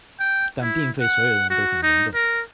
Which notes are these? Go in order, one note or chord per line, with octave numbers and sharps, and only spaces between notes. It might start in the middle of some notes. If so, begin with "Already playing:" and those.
G5
E4
F#5
F#4
D#4
A#4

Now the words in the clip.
但并非所有人都很严重，